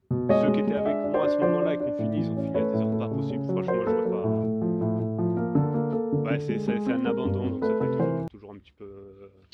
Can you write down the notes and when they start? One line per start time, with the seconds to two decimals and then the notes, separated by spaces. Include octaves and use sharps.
0.11 B2
0.29 G#3 C#5 D#5
0.48 G#3
0.67 G#3
0.77 D#5
0.85 D4 D5 E5
1.04 D4
1.14 C5 D5
1.23 D4
1.42 F3 C5 D5
1.62 D4
1.80 D4
1.99 A2
2.17 E3
2.37 C#4
2.54 A3 B4 C#5
2.74 A2
2.92 A3
3.11 C#3
3.30 C#3
3.49 F#3
3.67 F#3 A#4 C5
3.86 A#3 A4 B4
4.05 F#3 A4
4.24 A2
4.43 A2
4.62 F3
4.81 A2
5.00 A2
5.19 F3
5.37 A#3 A#4
5.55 D3 A4
5.74 A#3
5.92 A#3 A4
6.12 D3
6.30 D3
6.49 G#3
6.68 G#3
6.86 C4
7.05 G#3 A#4
7.25 G2
7.43 C4
7.61 A3 A4 B4
7.80 C3 A4 B4
7.99 E3 A#4 C5